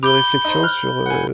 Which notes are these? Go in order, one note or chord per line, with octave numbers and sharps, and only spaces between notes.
B5 D6 G6 G7
D#4 C5
F6 F#6
F#5 G#5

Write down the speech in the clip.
de réflexion sur